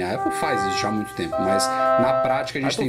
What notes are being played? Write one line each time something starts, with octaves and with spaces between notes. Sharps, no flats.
G4
C4 E5
E5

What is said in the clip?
A Apple faz isso já há muito tempo, mas na prática a gente a tem